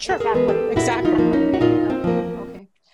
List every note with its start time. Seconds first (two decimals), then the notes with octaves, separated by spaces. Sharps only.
0.11 A4
0.20 G#4 A#4
0.34 E3 G#3 B3 G#4
0.48 G4 A4
0.76 A#2 E4 F#4
1.05 D#4 F4
1.18 F3 A#3
1.33 C#4 D#4
1.54 F#4
1.61 A#2 D#4 F4
1.90 C4
2.04 F3 A#3